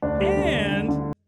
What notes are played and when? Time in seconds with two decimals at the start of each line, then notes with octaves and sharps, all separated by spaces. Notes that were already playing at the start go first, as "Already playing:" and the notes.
0.02 D2 D4
0.20 G3
0.37 D2
0.54 D2
0.70 D2
0.88 D3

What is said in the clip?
and